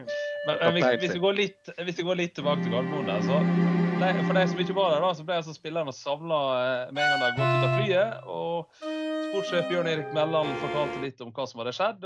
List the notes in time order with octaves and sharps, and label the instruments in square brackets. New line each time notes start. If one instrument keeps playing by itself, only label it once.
[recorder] D5
[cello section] F3 G#3 C4 D4 F4 G4
[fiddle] F#5 F#6
[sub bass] C3 [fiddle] F4 E5
[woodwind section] D#4 [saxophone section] D#5
[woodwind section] G3 C4
C3 G#4 G5
[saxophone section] D2 A#3 F4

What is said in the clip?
men, men hvis, hvis, vi går litt, hvis vi går litt tilbake til Gardermoen der, så ble, for de som ikke var der, da, så ble altså spillerne savna eh, med en gang de har gått ut av flyet. og Sportssjef Bjørn Erik Melland fortalte litt om hva som hadde skjedd.